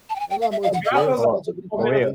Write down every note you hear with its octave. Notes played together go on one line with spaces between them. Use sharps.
A5
G5
G#5
G5
F5
E5
F5
F#5
D#5
D5